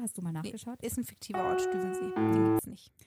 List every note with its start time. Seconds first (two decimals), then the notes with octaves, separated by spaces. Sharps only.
1.34 F#4
2.16 A2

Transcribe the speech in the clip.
Hast du mal nachgeschaut? Nee, ist ein fiktiver Ort, Stüvensee. Den hm. gibt's nicht.